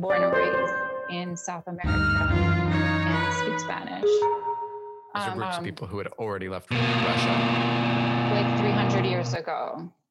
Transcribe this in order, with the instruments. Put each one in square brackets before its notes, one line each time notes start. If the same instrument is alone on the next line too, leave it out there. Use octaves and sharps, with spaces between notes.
[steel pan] D5
C5
C5
[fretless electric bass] D2 G2 [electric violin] D#4 F6
[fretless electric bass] F#2 E3 [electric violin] F4
[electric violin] D#4 C#5
B4
[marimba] G#4
A#5
[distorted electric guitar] B2 A#3